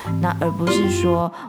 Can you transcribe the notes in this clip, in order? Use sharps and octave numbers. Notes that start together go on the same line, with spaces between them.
G#2 E3 C4
B5
B3 E4 F4 G4
F#2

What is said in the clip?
那而不是说，